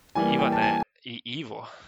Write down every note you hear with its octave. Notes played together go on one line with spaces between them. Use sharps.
E3 G3 A#3 G#5
G5
A5
G#5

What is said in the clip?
Ivane i Ivo,